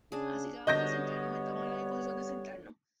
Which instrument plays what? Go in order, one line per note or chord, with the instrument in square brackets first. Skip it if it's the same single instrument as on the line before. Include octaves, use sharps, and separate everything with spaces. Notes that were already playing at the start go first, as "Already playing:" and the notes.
[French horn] C#3 [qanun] D4 G#4
[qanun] D3 F#4 [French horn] G3 [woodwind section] B3 C#5 [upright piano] D#5 G6 A#6